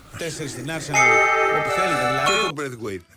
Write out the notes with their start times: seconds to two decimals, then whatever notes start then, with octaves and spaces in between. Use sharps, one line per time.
0.94 G4 A4 D#5 G#5 C7 C#7
1.69 D5 F#5 E6
2.26 C#6 F6 D#7